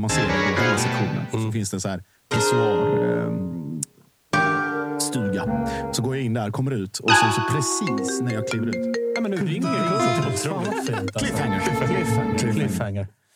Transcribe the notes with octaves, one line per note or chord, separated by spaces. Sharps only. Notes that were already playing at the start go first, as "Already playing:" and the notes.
D2 D#3 C4 G#4 A5 E6
D4 G#4 A#4 B4 C#5
B3 D#4 F4 F#4 G#4 C5
B2 G3 A3
D4 G#4 A#4 C5
D3 G4 A#4
B4
C#2 A#3 G5
E4 F#4 G#5 A5 B5 D#6 F#6 G#6
E4 D#6
F4
C2 C#3 A3 A#3 A4
G#2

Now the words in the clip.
man ser är då hemmasektionen. Och så finns det så här pissoar, eh, stuga. Så går jag in där, kommer ut och så, så precis när jag kliver ut. Ja, men nu ringer vad fint. Alltså. Cliffhanger. Cliffhanger. Cliffhanger.